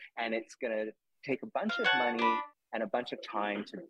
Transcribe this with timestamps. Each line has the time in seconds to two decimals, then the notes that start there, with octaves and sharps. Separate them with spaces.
1.69 F5
1.84 C#5 F#5 A5
2.19 D4 B5